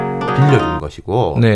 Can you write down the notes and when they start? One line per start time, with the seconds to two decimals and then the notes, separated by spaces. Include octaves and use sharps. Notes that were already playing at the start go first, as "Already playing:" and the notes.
Already playing: C#3 F#3 A#3
0.21 D4
0.28 C#3 F#3 D#4
0.42 F#4
0.48 F4
0.59 D#4